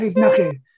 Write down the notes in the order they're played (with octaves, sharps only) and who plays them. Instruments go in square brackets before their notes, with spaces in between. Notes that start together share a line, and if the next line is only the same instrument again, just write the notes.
[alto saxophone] C5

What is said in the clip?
نخه